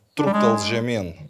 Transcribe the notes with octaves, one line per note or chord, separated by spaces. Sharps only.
D4
G3
G#3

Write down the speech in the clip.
truktels žemyn?